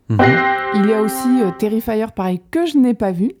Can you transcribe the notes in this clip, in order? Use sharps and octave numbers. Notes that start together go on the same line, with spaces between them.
C4 G4 F#6 A#6 C7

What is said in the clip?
Mhm. Il y a aussi Terrifier, pareil, que je n'ai pas vu.